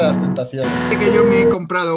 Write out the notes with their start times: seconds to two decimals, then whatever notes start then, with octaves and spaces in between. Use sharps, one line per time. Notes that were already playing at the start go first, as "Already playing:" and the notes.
Already playing: B2 F#3 B3 E4 G#4
0.64 E2 B2 F#3 B3
1.06 A#4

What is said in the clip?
de las tentaciones. que yo me he comprado